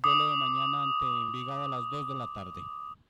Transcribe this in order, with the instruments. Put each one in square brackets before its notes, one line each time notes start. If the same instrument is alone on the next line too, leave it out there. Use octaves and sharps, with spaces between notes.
[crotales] D6 D#6